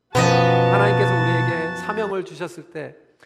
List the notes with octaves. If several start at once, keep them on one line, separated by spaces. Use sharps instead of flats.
F#2 B2 F3 B3 F#4 D#5 A5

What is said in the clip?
하나님께서 우리에게 사명을 주셨을 때,